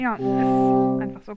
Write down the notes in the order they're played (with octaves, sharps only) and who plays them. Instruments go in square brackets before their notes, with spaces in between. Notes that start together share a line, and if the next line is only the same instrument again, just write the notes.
[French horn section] C3 G3 G4